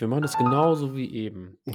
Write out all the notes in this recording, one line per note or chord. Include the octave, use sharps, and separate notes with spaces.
F6
A5
D#6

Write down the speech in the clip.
Wir machen das genauso wie eben.